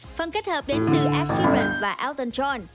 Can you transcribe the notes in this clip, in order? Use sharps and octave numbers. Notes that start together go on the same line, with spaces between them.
A2
D3
A1
G1
G6